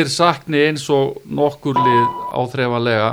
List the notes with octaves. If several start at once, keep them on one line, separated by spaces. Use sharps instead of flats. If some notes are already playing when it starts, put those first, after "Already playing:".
B5